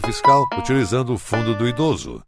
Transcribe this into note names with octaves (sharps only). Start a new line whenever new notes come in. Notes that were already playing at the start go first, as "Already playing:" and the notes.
G#4
B5
A#3
D4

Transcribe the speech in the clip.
Fiscal, utilizando o Fundo do Idoso.